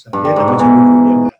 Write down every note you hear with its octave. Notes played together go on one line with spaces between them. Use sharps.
G2
G3
G#2
B2
E3